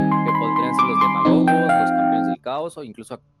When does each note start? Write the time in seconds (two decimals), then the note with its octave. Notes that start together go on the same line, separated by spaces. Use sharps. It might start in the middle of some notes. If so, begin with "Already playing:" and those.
Already playing: D#3 G3 C4 D#4 G#5
0.12 C6
0.28 C6
0.35 B5
0.56 C6
0.79 D6
1.01 C6
1.25 F3 C4 D#4
1.48 G5
1.69 F5